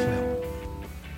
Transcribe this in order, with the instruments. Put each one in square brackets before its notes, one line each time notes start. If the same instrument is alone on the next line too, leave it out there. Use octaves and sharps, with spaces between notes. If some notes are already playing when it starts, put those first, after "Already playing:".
Already playing: [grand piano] G2 E4 [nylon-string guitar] B3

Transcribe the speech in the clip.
fue hoy?